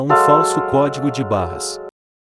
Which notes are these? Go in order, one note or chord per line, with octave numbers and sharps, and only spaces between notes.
F#3 G#3 A4 F5